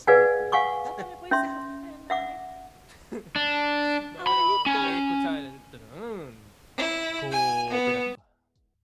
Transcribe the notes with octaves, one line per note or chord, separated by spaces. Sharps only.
G#4 B4 D5 F5 F#5 G#5
F5 F#5 G#5 C#6 D6
C#4 E5 C6
E5 F#5 D6
D4
B5
C#4
E4
G#5
B3